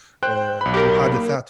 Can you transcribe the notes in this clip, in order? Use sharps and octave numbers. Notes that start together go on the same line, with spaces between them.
C5 G5 F#6
B1 B5
G4 A#4
A#3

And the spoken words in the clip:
آه، محادثات